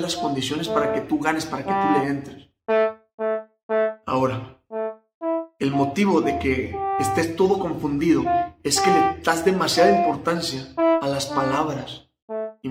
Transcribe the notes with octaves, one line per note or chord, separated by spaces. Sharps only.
F4
A3
G3
A3
A3
A3
A3
E4
F4
F4
G4
F4
G4
F4
E4
D4
A3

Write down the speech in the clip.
las condiciones para que tú ganes, para que tú le entres. Ahora, el motivo de que estés todo confundido es que le das demasiada importancia a las palabras. Y